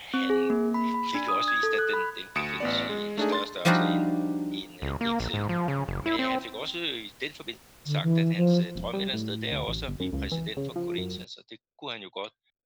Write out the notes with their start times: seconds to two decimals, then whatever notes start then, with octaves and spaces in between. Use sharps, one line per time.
0.14 C4
0.30 G#4
0.50 A#3
0.74 B5
0.94 B5
1.15 D4
1.28 D#6
1.48 G#6
1.63 A4
1.78 F#6
1.93 B5
2.35 D2 D#6 C#7 D7 E7
2.60 A1 B3 D5
2.89 G#3
3.17 A3 D4 D#4 G#4
3.32 C6 A6
3.65 F3 G3 D4 D#4 F4 F#4
4.82 C#2
5.01 A#3
5.20 A#1
5.34 G#2
5.49 F3
5.68 C#3
5.88 F#1
6.06 E4
6.19 C4
7.86 D3
8.02 E3
8.36 F3
8.75 E1
8.93 G3
9.13 A2
9.52 D2
9.68 A1
9.88 G1
10.00 F#2
10.13 C#2
10.32 E3
10.57 C#3
10.76 F3
10.98 F#2